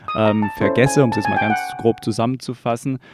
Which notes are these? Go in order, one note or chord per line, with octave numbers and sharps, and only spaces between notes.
D#6
A#5
A5
C#4 E4 A4 C5
G#5
A5
G#5
G5
F#5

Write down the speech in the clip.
ähm, vergesse, um es jetzt mal ganz grob zusammenzufassen,